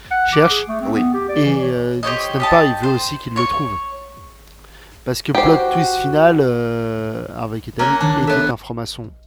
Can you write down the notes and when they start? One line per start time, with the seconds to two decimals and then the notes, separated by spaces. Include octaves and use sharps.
0.11 F#5
0.33 D6
0.51 G#4
0.68 A3
0.81 C4
0.94 B3
1.14 G4
1.29 D5
1.46 E3
1.62 C#5
2.03 G4 C5 C#5 D#5
2.40 G4 D#5 A5
2.83 C5
3.36 C#5 C#6
5.35 F#4 G4 C5
7.79 F#3 A#3 C#4
8.01 C#2 D#3 D4 A5
8.27 B3 A4 C#5 E5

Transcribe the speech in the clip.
cherche. Oui. Et euh, d'une certaine part, il veut aussi qu'il le trouve. Parce que plot twist final, euh, Harvey Kettel était un franc-maçon.